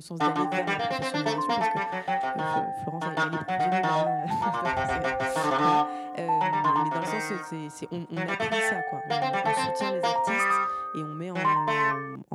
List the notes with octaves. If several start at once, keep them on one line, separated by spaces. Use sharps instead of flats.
D3 F#5
D3
G5
F#3
G3
A#3
C4
C4
D4
A3 A#5
C6
A#3 A#5
A3 A5
G3
F#3
F#3 G5
C3
D#3
G5
D#3
D#3
D#3
F#3 F#5
D#3 F#5
F#3 F#5
D#3 F#5
D#5
F#5
G5
A5
A#2 A#5
A#2 C6
C3 A5
C3 G5
C3 F#5
C3
G5
C3
D#3
D3
C3
D3
A5
F#3 A#5
G3 A#5
D#3 C6
D3 A#5
C3
F#3
D#3
F#3
G3
A3
A3
G5
F#5
G5
A#3 F#5
C4 G5
G3 G5
A3 A5
C4
C4
A#3 A#5
A#5
G3
D#6
D#6
F#3
G3 C6
A#5
A3 C6
C6
D6